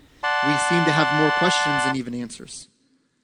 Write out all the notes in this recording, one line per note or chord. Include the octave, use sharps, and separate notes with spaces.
D5 F#5 A5 C6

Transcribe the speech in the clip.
we seem to have more questions than even answers.